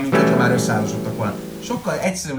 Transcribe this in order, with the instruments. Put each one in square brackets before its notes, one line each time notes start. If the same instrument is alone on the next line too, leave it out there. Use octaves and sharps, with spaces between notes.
[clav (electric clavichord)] E3 F#3 G3 A3 C#4 E4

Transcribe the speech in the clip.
mint hogyha már összeházasodtak volna. Sokkal egyszerűbb